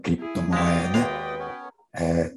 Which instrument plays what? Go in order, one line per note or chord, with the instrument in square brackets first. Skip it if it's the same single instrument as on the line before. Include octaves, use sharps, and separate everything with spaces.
[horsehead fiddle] E4 G#4
[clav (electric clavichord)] G#3 E4 [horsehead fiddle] F#4 G5 [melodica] D5 D#5 D#6 [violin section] F5
[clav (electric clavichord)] D#2 G#3 F5 [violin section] B4
[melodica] B3 C#4 C#5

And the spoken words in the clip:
criptomoeda, é,